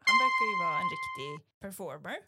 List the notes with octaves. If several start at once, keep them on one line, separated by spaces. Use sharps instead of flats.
C6